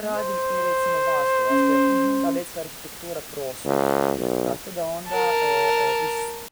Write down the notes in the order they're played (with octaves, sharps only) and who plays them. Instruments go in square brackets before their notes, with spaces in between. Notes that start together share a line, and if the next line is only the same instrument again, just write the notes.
[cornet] C5
[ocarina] C#4
[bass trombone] C#2
B1
[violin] A#4 A5